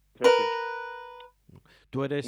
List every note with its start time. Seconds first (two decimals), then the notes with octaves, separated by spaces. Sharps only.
0.24 A#4 B4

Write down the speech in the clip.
socios. Tú eres...